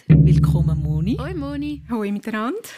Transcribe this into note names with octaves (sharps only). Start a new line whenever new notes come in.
D#1 C#2 D#3